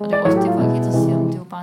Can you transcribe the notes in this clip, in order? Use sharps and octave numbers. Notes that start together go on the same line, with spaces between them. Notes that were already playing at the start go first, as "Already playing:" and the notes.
Already playing: G#3
D5
A2 F#3 A3 C#5
G4
F4
B2 G#3 E4
C3 E3 G#3